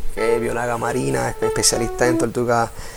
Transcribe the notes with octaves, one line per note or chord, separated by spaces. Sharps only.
A4
A4
F#4
E4